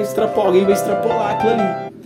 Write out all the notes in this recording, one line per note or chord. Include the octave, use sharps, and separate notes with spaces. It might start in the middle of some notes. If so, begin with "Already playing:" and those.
Already playing: C3 C5 E5
C3 D5 F5
C5
C3 B4 D5
E5
E3 D5 F5
D5 F5
E3
F5 A5
C3
A5
G5
G3 F5
E5 G5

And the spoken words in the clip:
extrapolar, alguém vai extrapolar aquilo ali.